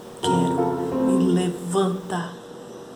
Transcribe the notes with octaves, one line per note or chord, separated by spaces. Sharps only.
F2 C#3 F#4 A#4
F4 A4
A3 C4